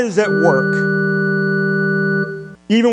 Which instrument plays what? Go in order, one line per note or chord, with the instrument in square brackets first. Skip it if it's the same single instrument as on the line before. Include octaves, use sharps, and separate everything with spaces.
[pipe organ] D#3 G3 G4 F#6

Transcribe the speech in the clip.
is at work. Even